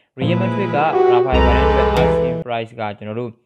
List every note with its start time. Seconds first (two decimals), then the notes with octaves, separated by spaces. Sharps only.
0.21 A#2 F3 G#3 E4 B4
0.93 F#4 G4
1.32 C2 F2 G#3 G4 A4 B4 A#5
1.97 E3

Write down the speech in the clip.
Real Madrid က Rafael Varane အတွက် asking price ကကျွန်တော်တို့